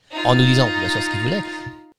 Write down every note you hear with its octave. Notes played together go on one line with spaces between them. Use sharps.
D#4 F4